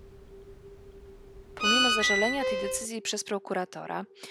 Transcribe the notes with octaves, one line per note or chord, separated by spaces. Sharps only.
D#6 F#6
B6
C5